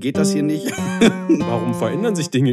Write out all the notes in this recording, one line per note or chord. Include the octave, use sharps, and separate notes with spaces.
G3
F#3
F3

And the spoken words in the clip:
geht das hier nicht? Warum verändern sich Dinge